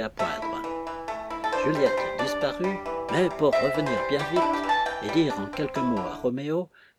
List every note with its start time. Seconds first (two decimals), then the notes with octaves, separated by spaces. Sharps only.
0.19 A3 E5
0.42 E4
0.64 E3
0.87 E3
1.08 A3
1.30 E4
1.44 A4
1.52 D4 C5
1.75 G3
1.86 C5
1.97 G3
2.19 D4 D5
2.41 D4
2.64 G3
2.86 E3
3.09 G3
3.31 C3
3.53 C4 E5
3.74 E3
3.86 C5
3.97 G3
4.19 G3 G4
4.36 E4
4.42 D4
4.53 G4
4.63 E3
4.69 A5
4.86 E3 G5
5.09 G3
5.30 D4
5.53 C4
5.76 E4
5.97 D3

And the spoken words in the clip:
à poindre. Juliette disparut, mais pour revenir bien vite, et dire en quelques mots à Roméo